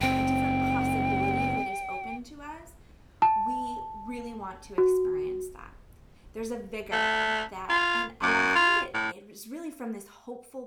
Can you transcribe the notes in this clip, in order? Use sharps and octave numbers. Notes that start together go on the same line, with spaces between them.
F#1 C4 G5
A5
F#4
A3
F4
F#2
F4
A2